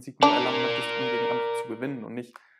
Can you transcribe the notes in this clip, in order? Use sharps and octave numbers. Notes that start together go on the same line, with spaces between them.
D4 A#4 D5